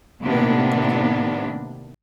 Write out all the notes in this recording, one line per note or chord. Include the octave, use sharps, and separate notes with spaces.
A2 C3 D#3 A#3 B3 D4